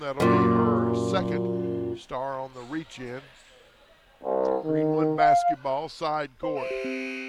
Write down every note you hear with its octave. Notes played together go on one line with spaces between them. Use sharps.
F#2 A#2
C2
D#3
F5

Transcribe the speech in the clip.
That'll be her second star on the reach in. Greenwood basketball side court.